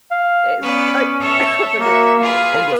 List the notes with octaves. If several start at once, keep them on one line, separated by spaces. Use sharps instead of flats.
F5
B3 C#4 B4 D5
A4 C#5 E5
A#3 F#4 E5
F4 G#4 B4 F5